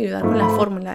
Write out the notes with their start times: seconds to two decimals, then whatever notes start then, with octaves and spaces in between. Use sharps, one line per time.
0.21 G#2 F3 A3
0.42 B5